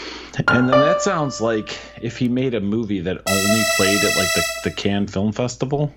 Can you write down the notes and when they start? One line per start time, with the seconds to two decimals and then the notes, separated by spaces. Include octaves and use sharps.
0.48 F6
0.72 D5
3.27 E5 B6 E7